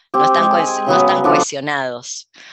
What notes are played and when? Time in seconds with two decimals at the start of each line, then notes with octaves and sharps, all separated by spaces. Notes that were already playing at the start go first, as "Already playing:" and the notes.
0.14 C4 G4
0.37 G#3
0.59 G#5
0.87 C#3 F#3 B3
1.24 F3 D4 A4